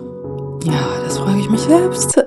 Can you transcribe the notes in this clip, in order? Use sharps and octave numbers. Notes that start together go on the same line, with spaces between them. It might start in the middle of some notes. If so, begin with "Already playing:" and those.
Already playing: C#3 F#3 B3
C#3
F#3 B3
C#3
F#3 B3
C#3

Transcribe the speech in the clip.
Ja, das frage ich mich selbst.